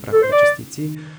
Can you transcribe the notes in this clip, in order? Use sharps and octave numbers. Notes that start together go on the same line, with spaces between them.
A4
C5
D5